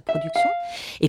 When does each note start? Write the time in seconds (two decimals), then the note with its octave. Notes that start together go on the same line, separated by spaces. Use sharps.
0.09 E5
0.36 F5